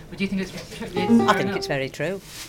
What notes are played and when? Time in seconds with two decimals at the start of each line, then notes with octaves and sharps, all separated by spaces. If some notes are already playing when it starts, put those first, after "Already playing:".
0.96 G#4
1.08 A#3
1.19 G4